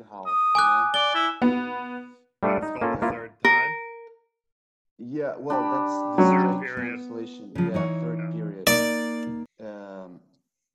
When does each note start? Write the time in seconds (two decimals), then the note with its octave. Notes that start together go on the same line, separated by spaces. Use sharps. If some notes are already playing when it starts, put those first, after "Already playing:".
0.26 D#6
0.55 G#5 D6 F#6
0.94 D5 G7
1.14 E4
1.42 B3
2.43 G3 A3 D4 F4
2.63 D#4
2.81 A#3 C#4 F4 A4
3.02 A#3 E4 F4
3.45 A#4
5.50 D4 G4 B5
6.18 F#3 C#4
6.77 B3
7.55 C#3 F3
7.74 E3 D#4 C#5
8.67 A#3 D#4 D5